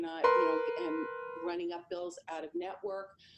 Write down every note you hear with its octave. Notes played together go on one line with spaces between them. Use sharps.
A#4 B4 C6